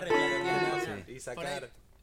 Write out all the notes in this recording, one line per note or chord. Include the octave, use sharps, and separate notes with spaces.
C#4 F4 A4 B5
F#4